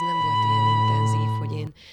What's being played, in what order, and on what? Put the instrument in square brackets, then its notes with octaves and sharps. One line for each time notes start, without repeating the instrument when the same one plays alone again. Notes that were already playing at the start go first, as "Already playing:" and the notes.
Already playing: [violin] B5
[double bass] A2